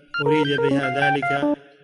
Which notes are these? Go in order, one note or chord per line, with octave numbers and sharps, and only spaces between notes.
F6
A#4
G6
A#4
C#4
F5
G5
F5
D4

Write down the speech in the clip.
أريد بها ذلك